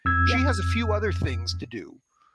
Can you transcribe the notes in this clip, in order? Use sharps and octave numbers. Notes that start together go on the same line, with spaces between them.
F2 E6 G#6